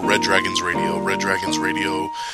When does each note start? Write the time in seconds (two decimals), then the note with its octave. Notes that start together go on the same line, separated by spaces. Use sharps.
0.02 F2 C3 F3 A#3 D#4 A#5
0.37 C6
0.73 D3 G3 A#3 D4 F4 A#5
1.46 D#3 A#3 D#4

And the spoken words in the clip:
Red Dragons Radio. Red Dragons Radio,